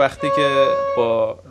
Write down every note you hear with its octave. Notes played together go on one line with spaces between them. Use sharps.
C#5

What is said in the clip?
وقتی که با